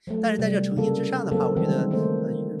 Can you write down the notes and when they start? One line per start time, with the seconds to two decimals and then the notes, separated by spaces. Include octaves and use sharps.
0.07 F3 F#3 A3
0.39 C3 G3
0.77 C#3 A#3 A4
1.31 C#3 F#3 A#3 C4 A4
1.56 D#3 E3 G3 G#3 C4
1.91 D#3 A3 A#3 C4 C5